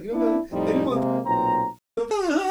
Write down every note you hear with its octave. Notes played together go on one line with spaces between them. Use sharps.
A#3 D4 E4
F2 A2 F3 G3 C4 D#4
C3 G#3 A#3
B1 A#2 C4 A#5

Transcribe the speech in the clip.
Ele mandou.